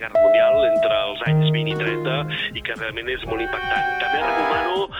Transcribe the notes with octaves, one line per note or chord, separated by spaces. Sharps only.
E5
D#3
F#4
F4
F#4 G5
B3 E4 G4 A#4 F5 G#5